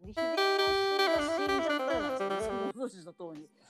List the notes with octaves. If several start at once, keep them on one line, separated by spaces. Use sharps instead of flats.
E4
G4
G4
G4
E4
D4
E4
G4
G4
E4
D4
C4
E4
D4
C4
G3
G3
A3
G3